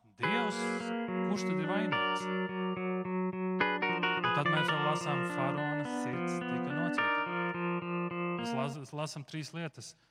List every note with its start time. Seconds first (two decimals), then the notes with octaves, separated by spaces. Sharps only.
0.23 F#3 G#4 B4
0.52 A#3
0.80 A#3
1.08 F#3
1.36 F#3
1.64 D4
1.92 F#3 A#4 D5
2.20 F#3
2.49 F#3
2.77 F#3
3.05 F#3
3.33 F#3
3.60 D4 G#4 B4
3.82 F#4 A#4
3.89 F3
4.03 F#4 A#4
4.17 F3
4.24 G#4 B4
4.45 F3 D5
4.57 B4
4.68 F3 A#4 D5
5.01 F3
5.30 D4
5.58 D4
5.85 B3
6.13 F3
6.41 B3
6.70 D4
6.98 D#4 A#4 D5
7.26 F3
7.54 F3
7.82 F3
8.11 F3
8.39 A#3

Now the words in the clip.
Dievs, kurš tad ir vainīgs? Un tad mēs vēl lasām, faraona sirds tika nocietināta. Mēs lasām trīs lietas.